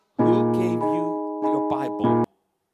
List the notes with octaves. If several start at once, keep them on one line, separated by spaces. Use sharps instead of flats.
A#2 D#4 G#4 D#5 G#5 B5
D#4 G#4 D#5 G#5 B5
D#4 G#4 D#5 G#5 B5
A#2 D#4 G#4 D#5 G#5 B5